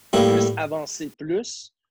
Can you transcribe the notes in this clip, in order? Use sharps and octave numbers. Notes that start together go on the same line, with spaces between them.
A2 G3 A#3 E4